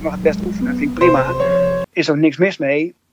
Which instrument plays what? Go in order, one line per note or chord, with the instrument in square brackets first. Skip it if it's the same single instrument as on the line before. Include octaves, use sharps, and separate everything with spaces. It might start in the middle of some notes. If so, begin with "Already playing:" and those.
Already playing: [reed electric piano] A2 F#3
G#3
B3
[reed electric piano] C3 [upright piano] C5
[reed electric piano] F3 [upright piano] C#5